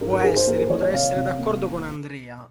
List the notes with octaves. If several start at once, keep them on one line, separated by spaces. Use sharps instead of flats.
G#2 A#4
A#4
G#2 G#4
C5
A#3 A#4
A#4
E3 C#5
C#5
C3 F5
C3
A#3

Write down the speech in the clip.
Può essere, potrei essere d'accordo con Andrea.